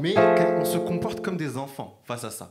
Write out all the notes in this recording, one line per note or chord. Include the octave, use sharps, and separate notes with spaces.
F3 A3 G#4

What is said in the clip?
mais quand on se comporte comme des enfants face à ça.